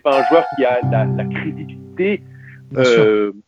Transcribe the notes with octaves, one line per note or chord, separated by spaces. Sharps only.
F5 F#5 G#5 A5
G2 C3 G3